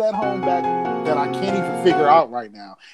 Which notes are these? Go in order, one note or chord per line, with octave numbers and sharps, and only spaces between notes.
G#5
C3 F#4 F#5
C3 G#4 G#5
F3 G#4 G#5
A#3 F#4 F#5
C3 F#4 F#5
C3
F3 F4 F5
A#3
A#3 F#4 F#5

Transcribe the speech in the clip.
at home back that I can't even figure out right now,